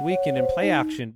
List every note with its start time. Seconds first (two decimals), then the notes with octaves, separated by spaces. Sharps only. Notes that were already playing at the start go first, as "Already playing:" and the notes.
Already playing: F#5
0.11 C#5
0.37 C5
0.63 D#4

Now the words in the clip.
weekend in play action.